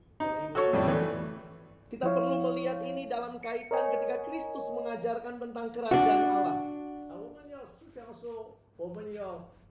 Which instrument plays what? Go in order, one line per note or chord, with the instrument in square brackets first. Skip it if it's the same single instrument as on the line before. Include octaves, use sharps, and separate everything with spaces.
[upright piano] D#4
F#4 A4 C#5 C#6
F2 A2 G3
E3 A3
[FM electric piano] F3 E4 C#5 F5
C#7
A#4 C#5 D#5 G#5
[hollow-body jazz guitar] D4 F#4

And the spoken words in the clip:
这个一个故事。Kita perlu melihat ini dalam kaitan ketika Kristus mengajarkan tentang kerajaan Allah. 啊，我们要思想说，我们要